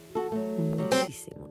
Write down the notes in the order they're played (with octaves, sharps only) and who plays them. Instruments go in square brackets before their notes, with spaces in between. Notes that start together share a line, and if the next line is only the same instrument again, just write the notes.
[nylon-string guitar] F#4 A4
F#3 A3
F#3 G3
[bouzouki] C4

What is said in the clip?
muchísimo.